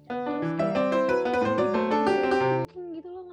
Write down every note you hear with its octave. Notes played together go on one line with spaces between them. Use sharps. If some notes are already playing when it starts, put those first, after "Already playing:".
B3
D4
E3
G3 E5
C4 D5
E4 C5
F#3 B4
B3
B4
A2 C5
F#3 D5
A3 C5
D4 A4
F#3 G4
C4
G4
C3